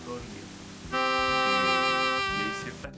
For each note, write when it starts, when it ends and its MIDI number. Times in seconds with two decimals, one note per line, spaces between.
0.92 2.18 60
0.92 2.74 67